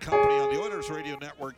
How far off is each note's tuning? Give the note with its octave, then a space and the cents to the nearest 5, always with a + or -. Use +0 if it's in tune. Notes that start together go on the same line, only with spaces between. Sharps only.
G#4 +0 C#5 +40